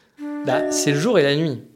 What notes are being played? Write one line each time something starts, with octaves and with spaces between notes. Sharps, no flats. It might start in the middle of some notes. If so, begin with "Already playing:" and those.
D4
F#4 D#5 E5